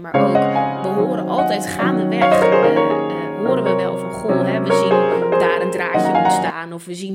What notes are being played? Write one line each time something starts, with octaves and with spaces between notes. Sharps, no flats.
C#3 G#3 C4 C#5 F5
D#5 F#5
F5 G#5
D#3 F#3 C4
D#5 F#5
D#3 F#3 C#4
C#5 F5
C5 D#5
A#4 C#5
G#4 C5
D#3 A#3 C#4 A#4
A#4 C#5
G#4
C3 F#3 C4 A#4
A#4 C#5
C3 F#3 C#4
A#4 C#5
G#4 C5
F3 C4 A#4
A#4
G#4 C5
A#4
D#3 F#3 A#3 C#4 D#5 F#5
F#5 A#5
F5 G#5
F#5 A#5